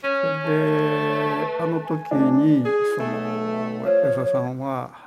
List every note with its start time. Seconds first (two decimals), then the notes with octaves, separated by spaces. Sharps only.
0.04 C#4 C#5
0.44 A3
1.41 B4
1.84 G#5
2.11 A3 D4
2.65 G#4
3.00 A3
3.85 F3 C#5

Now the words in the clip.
それであの時にその安田さんは